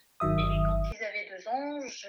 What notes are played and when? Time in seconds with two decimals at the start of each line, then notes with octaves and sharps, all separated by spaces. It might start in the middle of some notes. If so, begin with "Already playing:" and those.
0.20 G1 D#3 F#3 E5 D#6